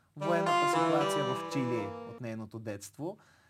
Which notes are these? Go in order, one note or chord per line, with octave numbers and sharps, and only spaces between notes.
G3
F4
E3
G3
E3
E3
A#3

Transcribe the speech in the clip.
военната ситуация в Чили от нейното детство.